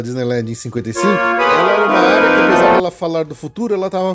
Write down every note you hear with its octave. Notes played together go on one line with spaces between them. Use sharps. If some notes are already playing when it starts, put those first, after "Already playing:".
A#3 F4 C#5
B3 G4 G#4 B4 B5 D#6
A3 A#4
F3 A#3 C4 D#4 A#4 B4
A#2 F3 F#3 A3 B3 A4